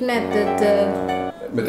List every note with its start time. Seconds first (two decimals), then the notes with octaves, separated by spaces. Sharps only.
0.16 F#2
0.31 D5 F#5
0.46 E5 G5
0.62 D5 F#5
1.08 D5 F#5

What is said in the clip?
met het. eh, Met